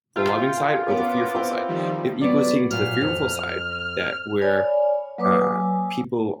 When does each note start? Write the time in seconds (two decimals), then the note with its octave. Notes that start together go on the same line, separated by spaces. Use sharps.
0.16 F4 E5 G5
0.57 G#5
0.88 B3 C#4 A#4 D6
1.35 C4 E4 F4
1.68 D#3 F3 G3
2.21 F#3 B3 D5
2.71 A#2 F#3 F6
3.01 F2
4.42 C#5 D5 G#5 B5
5.18 F#3 A#3 B4 C#5 D6 D#6
5.40 F#3 G#5 E6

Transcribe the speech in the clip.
the loving side or the fearful side. If ego is taken to the fearful side, that where uh, people